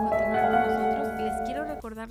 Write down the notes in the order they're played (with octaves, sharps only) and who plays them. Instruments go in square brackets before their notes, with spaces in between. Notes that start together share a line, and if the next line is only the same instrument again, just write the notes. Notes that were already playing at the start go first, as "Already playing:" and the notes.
Already playing: [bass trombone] A3 [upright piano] G#5
[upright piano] E5
F#5
F5
F#5